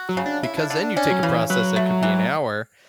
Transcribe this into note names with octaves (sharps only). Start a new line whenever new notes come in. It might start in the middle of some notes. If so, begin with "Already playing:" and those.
Already playing: F#4
F#3
C#3
D4
E4
D4
D3 D4
D4
C#4 D4
F#3
C#3 E3
F#3 B4
A3
E3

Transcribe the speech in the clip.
Because then you take a process that could be an hour